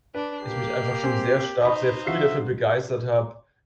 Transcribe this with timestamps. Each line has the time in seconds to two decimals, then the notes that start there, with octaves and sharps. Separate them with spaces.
0.15 D4 B4
0.43 A#3 G4 C7
1.04 C4 G#5
1.62 D#4 C5 D#5 B5
2.06 F4 F#4 E5 C7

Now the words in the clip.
ich mich einfach schon sehr stark, sehr früh dafür begeistert habe,